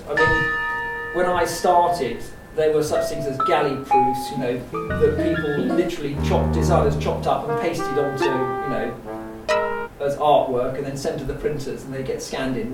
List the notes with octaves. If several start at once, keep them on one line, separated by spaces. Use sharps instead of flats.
A#4 D#6 A6
E5
E6
G#5
E3 A4 D6 D#6
E2 C3 F#3 D#5 F#6 A#6
E3 D#4 E4 D#5 A6
F6 G#6 A6
F#3 A3 B3 C4
E4 C#5 F5
D#2
A#3
G4
F4 A5 A#5
A2
G#3 A#4 D#5 B5 E6